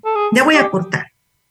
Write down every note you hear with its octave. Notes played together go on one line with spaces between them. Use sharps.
A4
G#4
G4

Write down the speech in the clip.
ya voy a aportar